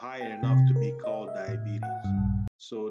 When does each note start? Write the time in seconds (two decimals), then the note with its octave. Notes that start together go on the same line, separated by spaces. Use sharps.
0.21 G5
0.43 C3
0.76 A#4
1.04 D#5
1.28 E5
1.48 A2
1.83 F#5
2.04 G2
2.17 A#1